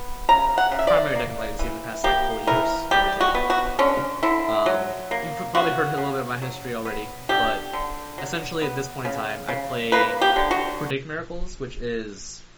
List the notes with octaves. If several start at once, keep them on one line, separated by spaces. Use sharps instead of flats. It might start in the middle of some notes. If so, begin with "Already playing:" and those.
Already playing: B3
C#3 A#5
F#5
C#3
E5
D5
A#3
E3
A#3 G4
E3 A#4
G3 G4
F#4
B3
F#4
D3 C#4
D3 E4
F#3
A#3
C#3 F#4
C#3
F#3
B3
D3 G4
D3
F#3
B3
C#3
C#3
A#3 B4
G4
D3
F#4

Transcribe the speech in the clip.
primary deck in Legacy for the past like four years, give or take. Um, you've probably heard a little bit of my history already, but essentially at this point in time, I play Predict Miracles, which is